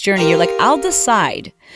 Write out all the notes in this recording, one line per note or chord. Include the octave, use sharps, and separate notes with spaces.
D#4 F4 G4 A#4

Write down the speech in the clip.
journey. You're like, I'll decide